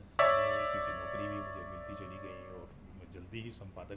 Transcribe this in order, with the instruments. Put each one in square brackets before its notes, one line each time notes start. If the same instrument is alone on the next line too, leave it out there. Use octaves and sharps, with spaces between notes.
[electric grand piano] C#5 D5 E5 E6 B6